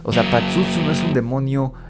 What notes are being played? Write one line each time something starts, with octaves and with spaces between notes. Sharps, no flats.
F#3 A#3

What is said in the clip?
O sea, Patsutsu no es un demonio